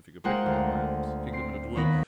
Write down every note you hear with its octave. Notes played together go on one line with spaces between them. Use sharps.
G#3 A#3 F4 C5 F#5 G5
D2
C4 C7
D#2 D#3 B3 B5 A#6